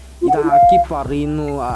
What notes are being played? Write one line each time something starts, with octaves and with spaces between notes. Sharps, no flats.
F4
F#5
A4
E4
F5